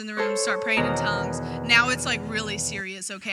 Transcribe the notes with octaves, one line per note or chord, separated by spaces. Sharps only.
A4 C5 C#5
E2 B2 D#3 A#5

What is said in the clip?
in the room, start praying in tongues. Now it's like really serious, okay?